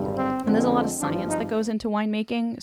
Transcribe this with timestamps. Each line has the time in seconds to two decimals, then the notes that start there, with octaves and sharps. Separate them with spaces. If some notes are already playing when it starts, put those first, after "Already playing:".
Already playing: G#1 G2 D3 G3
0.15 C4
0.43 F2 D3 G#3 C4
1.00 G#1 G2 F3 D4
1.29 D#4